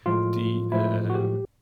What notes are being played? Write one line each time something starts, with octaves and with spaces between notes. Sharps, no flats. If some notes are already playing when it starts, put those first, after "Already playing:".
A2 F3 G#3 F4
A2 F3 G#3 E4
F#4
G4